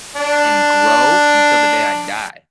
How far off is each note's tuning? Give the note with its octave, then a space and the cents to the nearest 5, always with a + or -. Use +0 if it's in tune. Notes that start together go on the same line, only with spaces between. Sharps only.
D4 +5